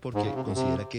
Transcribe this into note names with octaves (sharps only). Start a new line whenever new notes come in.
G#2
C#3
C3
F#2
C3